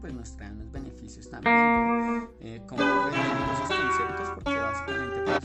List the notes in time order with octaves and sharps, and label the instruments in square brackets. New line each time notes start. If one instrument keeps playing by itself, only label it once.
[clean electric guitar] A#3
[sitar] C#4 G4 B4
B2 E4
G3 F#4
C#4
G4
F#2 A#2 F#3